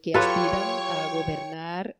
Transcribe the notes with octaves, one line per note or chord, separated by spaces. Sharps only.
F#3 F4 G4 A4 B4 C#5 G5 C#6